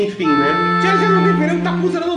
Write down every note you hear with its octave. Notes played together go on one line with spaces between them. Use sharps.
F3 A4